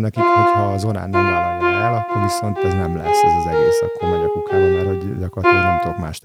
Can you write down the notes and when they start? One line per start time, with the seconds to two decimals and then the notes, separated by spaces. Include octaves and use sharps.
0.17 F4
1.14 F4
1.61 F4
2.09 F4
2.56 G4
3.05 G#4
3.52 A#4
4.00 G#4
4.48 G4
5.44 F4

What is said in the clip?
nekik, hogy ha az Orán nem vállalja el, akkor viszont ez nem lesz ez az egész, akkor megy a kukába, mert hogy gyakorlatilag nem tudok mást